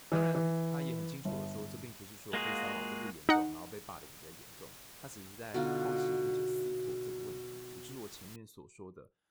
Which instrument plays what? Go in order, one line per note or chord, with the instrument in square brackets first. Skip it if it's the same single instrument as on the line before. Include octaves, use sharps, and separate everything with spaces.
[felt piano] E3
E3
G1
[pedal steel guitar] G#3 A#3 F4 F#4 G#4
[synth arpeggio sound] D#4 F#5
[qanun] B2 D3 D#4 F4